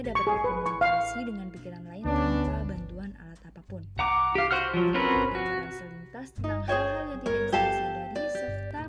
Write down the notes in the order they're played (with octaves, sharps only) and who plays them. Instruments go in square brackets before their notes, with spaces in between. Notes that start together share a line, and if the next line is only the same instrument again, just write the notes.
[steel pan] C#6
G#4
B4
C#6
F5
[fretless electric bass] D2 [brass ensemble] B3 C#4 D4
[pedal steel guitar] F#5 A#5 D6
G4 F5
F#4 C5 F#5 F6
F3 F#3
C4 C#4 F#4 A#4 B4
F#4
[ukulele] D#4
G#4 C5 C#5 G5
A#4 C#5
G4 A4 F5 A5
D5